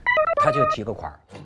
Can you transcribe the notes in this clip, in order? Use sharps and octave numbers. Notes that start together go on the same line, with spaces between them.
B5
D#5
E5
D5
D#5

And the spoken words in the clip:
他就提个款儿，